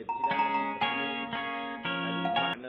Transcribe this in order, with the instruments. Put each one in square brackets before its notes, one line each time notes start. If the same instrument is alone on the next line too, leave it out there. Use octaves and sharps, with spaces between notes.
[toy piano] A#5
A#5
[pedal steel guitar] G#3 C#4 G#4
[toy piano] A#5
A#5
[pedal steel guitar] A#3 C#4 G#4 C#5 [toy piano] G#5
[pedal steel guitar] A#3 C#4 G#4 C#5
F3 C#4 A#4 C#5
[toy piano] F5
[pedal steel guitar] F3 C#4 A#4 C#5 [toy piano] G#5